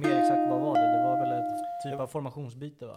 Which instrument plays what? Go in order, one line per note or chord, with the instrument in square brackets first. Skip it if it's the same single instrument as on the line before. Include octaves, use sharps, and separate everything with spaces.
[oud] D#4 F4
[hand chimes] F5